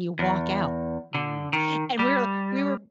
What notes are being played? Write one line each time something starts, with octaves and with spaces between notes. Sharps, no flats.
E2
D3
D#3
G3